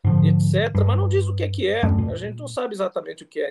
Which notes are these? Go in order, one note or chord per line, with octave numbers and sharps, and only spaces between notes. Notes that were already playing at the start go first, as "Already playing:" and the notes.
G#2 D3 F3
G2
D#1 F#2 A3 D4
A#2